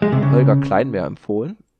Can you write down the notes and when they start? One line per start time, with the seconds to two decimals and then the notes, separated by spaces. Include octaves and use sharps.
0.02 G#3
0.12 C3
0.22 C#3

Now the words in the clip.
Holger Klein mir empfohlen.